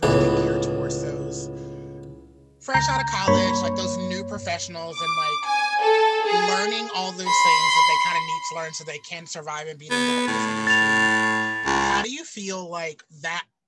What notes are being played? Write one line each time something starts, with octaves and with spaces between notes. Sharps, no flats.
C#2 A2 E3 B3
C#2 A#5 G6
G2 A#3 C#5 B5
D6
G#5
A4
G#4
B5 C6
B3
A2
A6 F7
C#2